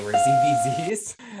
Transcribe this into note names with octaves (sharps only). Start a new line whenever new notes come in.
F5